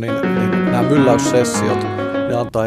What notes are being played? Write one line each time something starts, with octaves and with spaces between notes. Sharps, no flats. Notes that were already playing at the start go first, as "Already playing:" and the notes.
C#4
F#3
F#3
F#3
D#4
D#4
C#3
C#3
D#4
A#3
G#2
F#4
F#4
C#4
C#4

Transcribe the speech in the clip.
niin, niin nämä mylläyssessiot, ne antaa